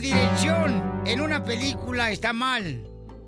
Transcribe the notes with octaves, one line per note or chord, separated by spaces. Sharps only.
G2 F#3 G3